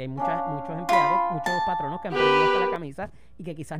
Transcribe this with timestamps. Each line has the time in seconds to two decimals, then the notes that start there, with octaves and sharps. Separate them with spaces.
0.17 C#4 D4 F5
0.89 F4 B5
1.46 A5
2.12 B3 G4 A#4 B4